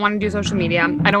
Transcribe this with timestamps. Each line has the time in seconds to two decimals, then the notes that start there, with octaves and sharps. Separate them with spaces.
0.22 F2
0.45 A1
0.58 G1 A3
0.71 C#3
0.83 D4
0.98 E1 E3 F#3 C4